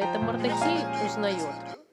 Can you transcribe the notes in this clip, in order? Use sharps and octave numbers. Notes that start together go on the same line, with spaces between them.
F3 G5 A#5
A#2
G#3
A#5
C#4 F5 G#5